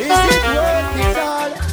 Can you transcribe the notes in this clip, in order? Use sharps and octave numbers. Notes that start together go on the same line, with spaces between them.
F#4
B4
A#3
F#3
C#4
G3
B3